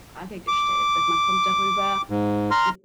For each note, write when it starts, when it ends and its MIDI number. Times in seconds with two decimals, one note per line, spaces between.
0.48 2.02 86
2.10 2.50 44
2.51 2.69 82
2.51 2.69 84
2.51 2.69 89